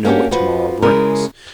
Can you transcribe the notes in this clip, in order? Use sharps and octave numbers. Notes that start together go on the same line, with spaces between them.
A#3 C#4 D4 F#4 G4
F3 F#4 B4
C#3 G#3 E4 A#4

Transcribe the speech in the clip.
know what tomorrow brings.